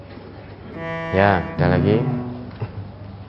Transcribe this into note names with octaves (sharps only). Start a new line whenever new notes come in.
E3
B2 D3